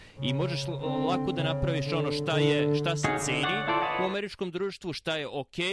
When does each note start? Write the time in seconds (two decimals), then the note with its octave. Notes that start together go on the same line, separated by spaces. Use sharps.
0.18 C#3
0.79 D3 C4
1.35 C#3
1.85 D3
2.27 D3
3.04 D#4 F#4 G#4 C#5 F5
3.20 D3
3.43 C#5 D5 F#5
3.67 E4 F4 A4 C5 D5
3.82 B4 C#5 D#5 F#5 A5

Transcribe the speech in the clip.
i možeš lako da napraviš ono šta, je, šta se ceni u američkom društvu, šta je ok,